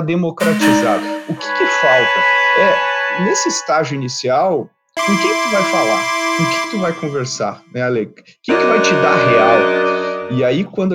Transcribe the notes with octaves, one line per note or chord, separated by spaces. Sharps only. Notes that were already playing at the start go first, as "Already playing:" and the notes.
G#3
D#4 D5
B4 C#5 G#5 A5 B5
E4 C6 D6
F#2 D4 D#5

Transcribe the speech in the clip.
democratizado. O que, que falta? É nesse estágio inicial, com quem que tu vai falar? Com quem que tu vai conversar, né, Ale? Quem que vai te dar real? E aí, quando